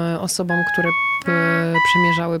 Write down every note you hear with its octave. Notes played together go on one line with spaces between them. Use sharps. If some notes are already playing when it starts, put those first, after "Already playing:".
G#5
C#6
C#4
B5